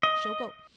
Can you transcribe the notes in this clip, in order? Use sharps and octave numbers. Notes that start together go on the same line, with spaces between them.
D#5